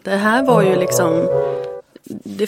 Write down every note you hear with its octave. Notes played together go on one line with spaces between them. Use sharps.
E5
D5
E3 A4 C#5
D3 B4 D5
C#5 E5
B2 B4 D5
B4
A4 C#5
C#3 G4 B4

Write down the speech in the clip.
Det här var ju liksom... Det